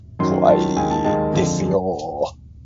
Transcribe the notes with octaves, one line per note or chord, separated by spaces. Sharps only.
F#2 D#3 F#3 C6
F#2 D#3 F#3 A5
D#2 D#3 G#3 G#5
A5
D#2 D#3 G#3 A5
F2 D3 F3 G#3
G#3